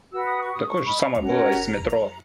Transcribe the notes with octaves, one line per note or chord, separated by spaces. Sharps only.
F#4 B4 E6
D#6
C#6
D#6
C#6
B5
A#5
C#4 F#4 A#4 C#5